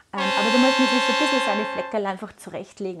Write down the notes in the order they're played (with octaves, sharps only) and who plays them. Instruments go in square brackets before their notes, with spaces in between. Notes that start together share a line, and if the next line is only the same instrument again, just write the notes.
[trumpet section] C#4 C5 A5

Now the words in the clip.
Ähm, aber da muss man sich so ein bisschen seine Fleckerl einfach zurechtlegen.